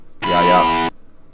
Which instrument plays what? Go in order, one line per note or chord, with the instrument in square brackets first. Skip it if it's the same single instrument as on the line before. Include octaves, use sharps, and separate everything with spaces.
[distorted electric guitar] E2 B5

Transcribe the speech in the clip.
Ja, ja